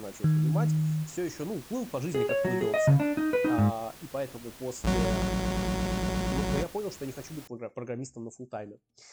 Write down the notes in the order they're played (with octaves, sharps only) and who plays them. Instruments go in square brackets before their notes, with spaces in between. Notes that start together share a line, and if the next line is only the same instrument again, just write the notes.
[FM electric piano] D#3
[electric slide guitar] G#4
C#5
F#3
G#4
D#5
C#3
D4
D#4
B4
D#4
G#2
[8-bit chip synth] A1 F#3